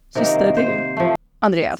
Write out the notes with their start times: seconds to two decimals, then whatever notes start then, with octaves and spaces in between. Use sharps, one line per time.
0.15 C3 D#3 A#3 D#4 A#4
0.57 C5
0.97 F3 A3